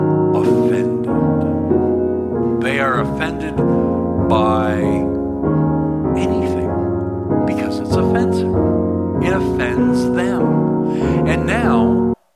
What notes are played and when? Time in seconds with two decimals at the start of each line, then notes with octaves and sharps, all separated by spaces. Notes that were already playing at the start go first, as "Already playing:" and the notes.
Already playing: G#2 D#3 F#3 C#4
0.45 B2 A#3 D#4 F#4
1.07 F2 D#3 A#3 C#4
1.69 C#3 G#3 B3 D#4 F#4
2.31 B2 A#3 F4 G#4
2.93 C#2 C#3 G#3
3.56 F2 C#3 F3 A#3
4.18 F#2 C#3 F3
4.80 C#2 C#3 F3 G#3 C#4
5.42 D#2 D#3 G#3 C#4 G#4
6.04 F2 C#3 F#3
6.66 G#2 F#3 C#4 F4 G#4
7.28 C#3 G#3 B3 D#4 G#4
7.90 F#2 C#3 F#3 A#3 C#4
8.53 F#2 F3 A#3 D#4
9.15 C#2 B2 F#3
9.77 B2 F#3 B3
10.39 D#3 F#3 A#3 C#4
11.01 D#2 C#3 F3 B3
11.63 A#2 F#3 A#3